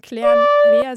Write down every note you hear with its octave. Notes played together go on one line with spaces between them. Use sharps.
D5